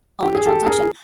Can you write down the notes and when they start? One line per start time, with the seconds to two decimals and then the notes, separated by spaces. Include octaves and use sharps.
0.23 G4
0.35 G#4
0.46 G4 A4
0.66 G#4 A#4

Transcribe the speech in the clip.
on the transaction.